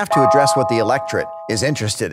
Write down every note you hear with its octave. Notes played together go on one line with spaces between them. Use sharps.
E5 G#5 C6 C#6 D#6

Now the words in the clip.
have to address what the electorate is interested